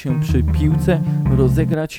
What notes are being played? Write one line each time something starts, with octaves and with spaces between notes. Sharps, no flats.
D3 D#3
D#2 D#3
D#2 G3
F3
D#3
D#2 D3 F3
D3
D3
C2 F3 G#3
C3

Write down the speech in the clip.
się przy piłce, rozegrać